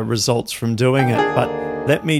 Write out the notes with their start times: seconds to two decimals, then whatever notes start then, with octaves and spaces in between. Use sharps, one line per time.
0.99 D#2 D3 A#3 G5
1.15 D4 G#4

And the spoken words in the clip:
results from doing it. But let me